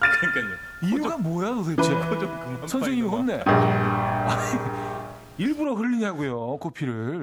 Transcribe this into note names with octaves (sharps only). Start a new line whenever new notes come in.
F6 A6 D#7
E3 B4
A#1 G2